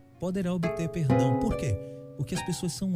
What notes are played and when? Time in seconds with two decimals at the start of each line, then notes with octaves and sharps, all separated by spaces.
0.63 A3 G#4
1.10 C#3 C4 G#4 B4
1.51 D5
2.35 G5 G#5 A#5